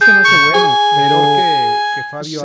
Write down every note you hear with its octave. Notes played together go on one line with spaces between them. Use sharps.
G#4 G6
C#6
G#4 G#5